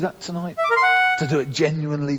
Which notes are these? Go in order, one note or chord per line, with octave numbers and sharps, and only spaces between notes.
E5
D6
A#4
C6
F#5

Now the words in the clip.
that tonight? To do it genuinely